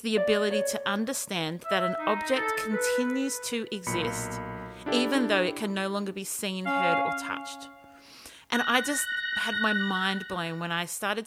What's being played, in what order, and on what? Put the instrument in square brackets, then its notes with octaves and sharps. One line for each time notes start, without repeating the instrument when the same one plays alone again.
[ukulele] D5
C#5
[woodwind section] E5
D#4
A4
B4
[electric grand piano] B1 A#2 B5 C#7
D4 E4 G4 A4
[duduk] C#4 [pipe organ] F5
[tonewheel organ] F#6 A#6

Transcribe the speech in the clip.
the ability to understand that an object continues to exist even though it can no longer be seen, heard, or touched. And I just had my mind blown when I started